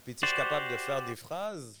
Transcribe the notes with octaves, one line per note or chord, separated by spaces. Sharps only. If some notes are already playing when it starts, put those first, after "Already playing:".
F#4 G4 C5 D5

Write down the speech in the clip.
Puis, tu sais, je suis capable de faire des phrases.